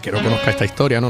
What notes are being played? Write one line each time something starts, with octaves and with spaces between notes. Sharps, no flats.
G#3
C3
C#4